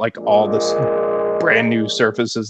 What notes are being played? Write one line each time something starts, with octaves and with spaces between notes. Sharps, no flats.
A#1 A#2 G#3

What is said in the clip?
like all this brand new surfaces